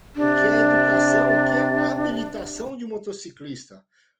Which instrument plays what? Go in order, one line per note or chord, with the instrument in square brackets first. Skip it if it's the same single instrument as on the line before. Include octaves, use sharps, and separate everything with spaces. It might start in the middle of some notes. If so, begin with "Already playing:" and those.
[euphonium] C3 [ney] D4